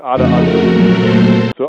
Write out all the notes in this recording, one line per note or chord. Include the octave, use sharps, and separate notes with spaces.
F2 C#3 A3 D#4 F#4
F#4 A#4
A#2 F#3 A3
A4 C5